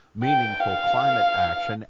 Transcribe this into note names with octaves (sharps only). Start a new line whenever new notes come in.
G5
F5